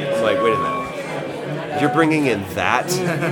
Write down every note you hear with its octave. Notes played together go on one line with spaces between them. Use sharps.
C#5
C#6
D7
F#5